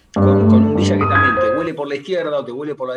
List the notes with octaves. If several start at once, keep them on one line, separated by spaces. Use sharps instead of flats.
G2
A3
A4
G2
D#6
G#6
C5